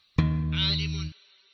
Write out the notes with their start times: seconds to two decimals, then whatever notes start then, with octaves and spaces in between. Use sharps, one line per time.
0.18 D#2 D#3